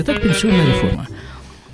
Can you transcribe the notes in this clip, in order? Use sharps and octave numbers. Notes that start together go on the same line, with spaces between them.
G#3
A#4
G3
F#3 B4
F#3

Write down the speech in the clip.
Итак, пенсионная реформа.